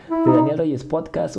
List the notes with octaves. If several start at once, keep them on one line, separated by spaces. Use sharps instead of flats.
E4
D#4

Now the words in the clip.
de Daniel Reyes Podcast.